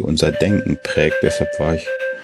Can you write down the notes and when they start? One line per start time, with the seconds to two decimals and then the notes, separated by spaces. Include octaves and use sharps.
0.22 C5
0.32 D5
0.47 C5
0.87 C5
0.94 B4
1.09 C5
1.24 D5
1.85 C5
1.99 C5